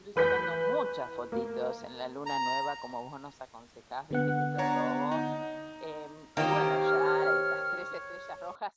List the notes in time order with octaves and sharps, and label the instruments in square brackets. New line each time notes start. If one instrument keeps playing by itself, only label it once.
[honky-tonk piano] E3 B4 G6 B6
A#3
[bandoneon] A#5
[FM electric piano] D3 B3 F#5
[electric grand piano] D4 C#5 A#5
D#4
[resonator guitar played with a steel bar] D#3 A#3 [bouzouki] G4 C5 [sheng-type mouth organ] C#5 [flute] F6